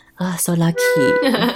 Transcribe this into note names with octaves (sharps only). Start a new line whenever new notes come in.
B4